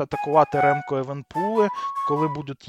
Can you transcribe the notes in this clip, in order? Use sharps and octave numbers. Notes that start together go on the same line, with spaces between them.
G#5
G#5
F#5
A5
B5
C#6
C#6
B5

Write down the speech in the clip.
атакувати Ремко Евенпули, коли будуть